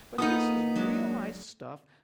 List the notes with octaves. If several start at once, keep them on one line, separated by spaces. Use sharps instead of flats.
A#3 B3 D#4 F4 A4 D#6
F#3 G#3 D4